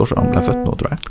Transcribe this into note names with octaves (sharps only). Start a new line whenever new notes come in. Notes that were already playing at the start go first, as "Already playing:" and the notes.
B3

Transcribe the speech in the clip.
år siden han ble født nå, tror jeg.